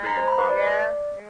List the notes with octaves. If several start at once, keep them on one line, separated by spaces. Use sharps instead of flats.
A#5
C5
B5
B4
D5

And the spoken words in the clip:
be in Congress. Yeah, you